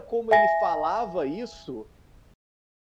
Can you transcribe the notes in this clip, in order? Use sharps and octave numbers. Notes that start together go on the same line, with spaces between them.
E5 G#5 A#6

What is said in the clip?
como ele falava isso